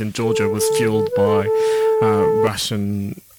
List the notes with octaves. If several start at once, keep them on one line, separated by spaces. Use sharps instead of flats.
A4
A4
A4
B4
A4
A4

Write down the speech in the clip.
in Georgia was fueled by uh, Russian